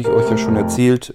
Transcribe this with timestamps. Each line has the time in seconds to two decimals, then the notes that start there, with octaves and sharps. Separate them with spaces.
0.04 C3 A#4
0.25 A3
0.46 F2